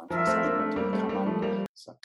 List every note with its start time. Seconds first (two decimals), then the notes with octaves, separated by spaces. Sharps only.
0.10 F3 F4 A#4 E5
0.27 A3 C4
0.43 A#3 D4
0.59 A3 C4
0.76 G3 A#3
0.93 A3 C4
1.09 G3 A#3
1.26 F3 A3
1.42 G3 A#3